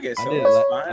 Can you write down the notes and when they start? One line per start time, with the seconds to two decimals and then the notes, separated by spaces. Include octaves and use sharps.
0.17 B5
0.45 C#5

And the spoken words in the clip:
guess I so. did it. That's La- fine.